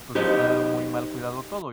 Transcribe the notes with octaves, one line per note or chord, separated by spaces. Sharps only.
D#4 G4 C5 D#5